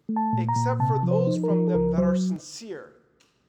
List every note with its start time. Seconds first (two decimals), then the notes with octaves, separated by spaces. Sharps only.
0.09 A3
0.16 A5
0.33 A#2
0.49 A#5
0.56 A#2
0.80 C3 A5
1.03 F3
1.11 C5
1.27 D#4
1.44 A#4
1.50 F3
1.68 A4
1.74 C#2 A#4
1.98 F#3 C5